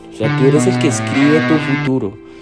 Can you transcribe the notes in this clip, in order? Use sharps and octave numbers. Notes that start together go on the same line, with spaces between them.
D3
B2
A2
C#3
B2
D3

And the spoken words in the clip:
O sea, tú eres el que escribe tu futuro.